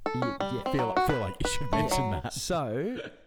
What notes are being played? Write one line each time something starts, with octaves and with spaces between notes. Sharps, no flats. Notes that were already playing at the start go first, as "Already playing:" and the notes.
A4
C#4
G3
C4
F#3
F#4
B4
B4
A3
F#3